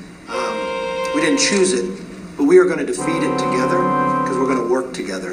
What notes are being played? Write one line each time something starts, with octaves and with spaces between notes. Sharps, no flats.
A#4 C5
D3 F#3 B3 C4 C5